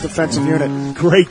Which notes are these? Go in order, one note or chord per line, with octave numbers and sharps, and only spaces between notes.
F2
A#2
C#3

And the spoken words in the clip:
defensive unit. Great